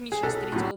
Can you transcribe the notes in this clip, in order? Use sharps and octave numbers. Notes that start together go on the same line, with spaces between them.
G#4
B1 A4
A2 F#3